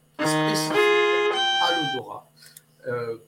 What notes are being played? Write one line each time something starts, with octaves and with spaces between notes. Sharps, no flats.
D#3
F4 G#4
G5